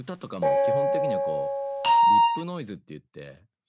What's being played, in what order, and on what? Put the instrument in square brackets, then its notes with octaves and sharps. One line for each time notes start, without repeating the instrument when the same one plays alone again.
[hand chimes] C#5 G#5
[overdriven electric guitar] A#5